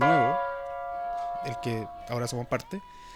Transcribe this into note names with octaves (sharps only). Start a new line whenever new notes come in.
C#5 F5 B5 D6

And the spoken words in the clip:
nuevo el que ahora somos parte